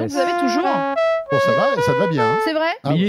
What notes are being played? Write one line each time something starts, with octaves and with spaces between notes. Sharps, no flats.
F4
C#4
E5
C#5
B4
A4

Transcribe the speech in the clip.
Donc vous avez toujours. Bon, ça va, ça te va bien. hein C'est vrai Ah Mais il est ouais.